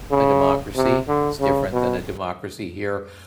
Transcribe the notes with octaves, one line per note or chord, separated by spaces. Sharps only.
C#3
C3
D3
C#3
B2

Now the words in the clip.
a democracy. It's different than a democracy here